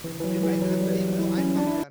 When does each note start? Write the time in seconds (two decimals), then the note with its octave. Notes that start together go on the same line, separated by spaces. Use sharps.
0.04 E3
0.20 E3
0.24 F#3
0.43 E3
0.62 F#3
0.81 G3
1.19 E4
1.38 C#4
1.57 D4
1.67 E4